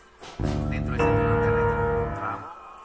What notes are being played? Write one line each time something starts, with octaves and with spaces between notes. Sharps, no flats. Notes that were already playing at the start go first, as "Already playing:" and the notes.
G#1 D2
A1 G2 A#4 E7